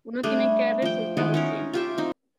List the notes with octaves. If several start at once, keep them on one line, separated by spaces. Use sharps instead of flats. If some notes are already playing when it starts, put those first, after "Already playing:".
G3 A3 D4 G#4
F3 G5
D#3 G#3 B3 E4
C#4 D#4 A#4
F4 G4 E5
C4 D#4